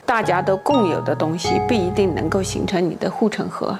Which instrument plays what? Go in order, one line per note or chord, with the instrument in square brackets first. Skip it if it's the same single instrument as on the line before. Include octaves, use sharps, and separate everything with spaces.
[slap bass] G2 D3 [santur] G#5
[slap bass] B2 E3 G#3 [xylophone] A#5 D#6
[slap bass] B1 G2 [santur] G#4 [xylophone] F#5 C#7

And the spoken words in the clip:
大家都共有的东西不一定能够形成你的护城河。